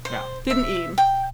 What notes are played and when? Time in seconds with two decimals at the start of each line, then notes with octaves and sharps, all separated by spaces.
0.05 C5
0.50 E5
0.98 G5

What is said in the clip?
Ja. Det er den ene.